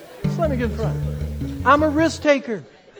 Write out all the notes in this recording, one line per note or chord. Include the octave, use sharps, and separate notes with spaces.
D3 G3
D2
D2
D3
D2
D2
C3 C#4
F2
F2
C3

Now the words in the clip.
Just let me get in front. I'm a risk taker.